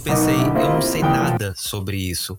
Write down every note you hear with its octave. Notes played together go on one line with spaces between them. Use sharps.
B1 B2 D#4 A#4 D#5 D6
D3 E4 G4
A#3 C4 E4 F4 G4 D#5
E2 G5 D#6
F3